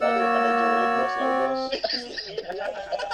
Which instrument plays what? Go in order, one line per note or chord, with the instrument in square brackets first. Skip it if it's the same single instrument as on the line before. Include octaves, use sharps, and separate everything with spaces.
[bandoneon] A#3 E6 [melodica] D5 F#5
[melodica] F#4 C#5 D5
[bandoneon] C4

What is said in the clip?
lah daripada julid bos, lau bos.